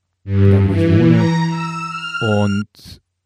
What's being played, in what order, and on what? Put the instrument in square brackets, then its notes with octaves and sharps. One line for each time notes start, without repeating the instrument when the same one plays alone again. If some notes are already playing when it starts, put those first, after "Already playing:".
[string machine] G2
E3
A#5
E6
F6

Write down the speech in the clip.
da wo ich wohne, und